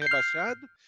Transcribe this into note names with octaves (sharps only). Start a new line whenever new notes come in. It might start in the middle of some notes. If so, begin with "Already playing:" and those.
F6 G6 C7